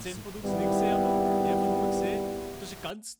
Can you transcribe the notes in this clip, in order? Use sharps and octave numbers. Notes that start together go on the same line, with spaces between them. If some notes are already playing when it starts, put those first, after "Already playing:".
G#1 G3 B3 E4